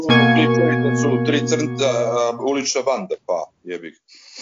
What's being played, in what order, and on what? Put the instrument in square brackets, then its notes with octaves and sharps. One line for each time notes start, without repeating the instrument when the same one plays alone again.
[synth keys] B2 A#3 G#5 C#6 G#6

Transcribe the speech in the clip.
Dule je pričao i da su tri crnta uh, ulična banda, pa jebih.